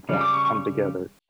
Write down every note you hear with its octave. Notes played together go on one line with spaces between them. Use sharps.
C#3 G3
D6
C#6
C#6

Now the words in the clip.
point come together.